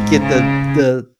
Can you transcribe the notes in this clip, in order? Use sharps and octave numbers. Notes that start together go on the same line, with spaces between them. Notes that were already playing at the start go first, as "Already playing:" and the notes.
Already playing: G#2
C#3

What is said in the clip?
get the the